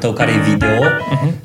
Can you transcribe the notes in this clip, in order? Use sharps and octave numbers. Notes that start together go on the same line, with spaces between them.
D#3 C#4 D4 D5 D#5
C#4 F4 G#4
A#4 D5 D6 F#6
D#5 E5 B5